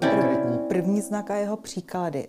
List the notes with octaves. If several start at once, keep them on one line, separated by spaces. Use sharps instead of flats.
C4 C#4 E4 D5